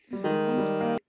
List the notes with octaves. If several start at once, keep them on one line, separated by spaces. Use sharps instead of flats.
G3
D#3 G#3
G3
A#3